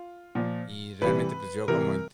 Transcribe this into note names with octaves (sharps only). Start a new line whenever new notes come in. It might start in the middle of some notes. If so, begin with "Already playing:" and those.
Already playing: F4
A#2 F3
C3 E3 G3 B4
C3 E3 G3 A#4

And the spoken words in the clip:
y realmente pues yo como,